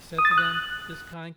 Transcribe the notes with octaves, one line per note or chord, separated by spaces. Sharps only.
D#6
A6
D#6
F#6